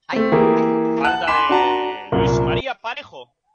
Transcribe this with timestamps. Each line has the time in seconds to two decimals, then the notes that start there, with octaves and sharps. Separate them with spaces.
0.13 A3 C4
0.32 E3 A#3 E4 G4 G#4
1.04 F#5 A5 F#6
1.27 G#5 B5 C6 D6 B6 E7
1.49 D4 F#4 A5 A#5
2.12 C2 F#2 A#2 A#3